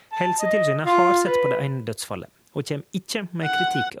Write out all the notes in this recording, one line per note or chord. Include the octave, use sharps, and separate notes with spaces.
A5
D#5
F4
B4
F#5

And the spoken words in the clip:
Helsetilsynet har sett på det ene dødsfallet, og kommer ikke med kritikk